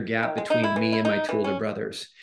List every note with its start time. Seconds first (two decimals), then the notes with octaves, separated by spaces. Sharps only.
0.23 D#3
0.38 G#3
0.50 D#4
0.64 E4
0.76 E3
0.93 E4
1.05 D#4
1.29 E3
1.44 C#4